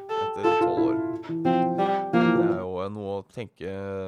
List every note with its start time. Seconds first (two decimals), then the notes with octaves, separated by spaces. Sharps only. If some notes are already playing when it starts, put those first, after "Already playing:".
Already playing: G4
0.10 A4
0.44 F4 A4
0.61 F4
0.77 E4
1.29 E3
1.45 F3 C4
1.79 G3
2.13 F3 A#3
2.25 E3
2.35 F3